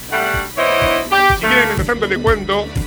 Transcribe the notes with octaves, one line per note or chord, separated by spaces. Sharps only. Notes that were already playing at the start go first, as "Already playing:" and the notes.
G3 A3 F#5
E3 B3 E4 C5 C#5 D#5
G4
A3 A#3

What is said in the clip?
Si quieres, mientras tanto te cuento